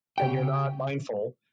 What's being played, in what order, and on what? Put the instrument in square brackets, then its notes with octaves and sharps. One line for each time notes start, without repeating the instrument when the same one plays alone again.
[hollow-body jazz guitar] C#3 G4 G5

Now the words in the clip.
and you're not mindful,